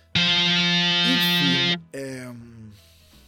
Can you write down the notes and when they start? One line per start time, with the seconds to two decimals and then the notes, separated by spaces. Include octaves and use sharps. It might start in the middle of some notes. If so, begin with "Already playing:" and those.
0.16 F3 C5